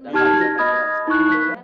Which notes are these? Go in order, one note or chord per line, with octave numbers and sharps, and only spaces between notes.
D#4 G4 A5 F6 G#6
A#6
D#5 B5 D#6 F6 G#6
D#4 E4 C#6 F#6
B6